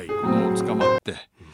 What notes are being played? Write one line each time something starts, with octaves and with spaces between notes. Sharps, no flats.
G#4
A2 F#3 C4
C5